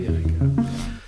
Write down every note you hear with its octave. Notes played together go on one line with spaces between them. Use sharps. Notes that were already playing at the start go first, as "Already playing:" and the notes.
Already playing: B2
E2
E2
C#3
A#3